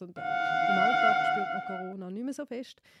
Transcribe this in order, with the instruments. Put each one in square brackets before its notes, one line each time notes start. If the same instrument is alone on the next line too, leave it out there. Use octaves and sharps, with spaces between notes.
[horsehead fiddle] F5 F#5